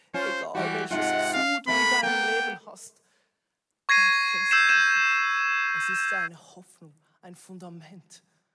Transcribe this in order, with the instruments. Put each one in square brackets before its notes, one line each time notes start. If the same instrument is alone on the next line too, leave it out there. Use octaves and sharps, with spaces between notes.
[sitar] C#4 F4 [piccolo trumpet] C5
[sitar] E3 G3 F#4 [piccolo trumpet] G4
[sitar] G#2 C3 F4 [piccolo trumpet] F#5
[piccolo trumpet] F5
[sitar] C3 A3 A#3 [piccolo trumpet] B5
[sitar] A#3 B3 [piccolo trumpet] G5
[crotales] C#6 G#6 A#6 C7 D#7
E6 G6 C7 E7
G6 D#7 E7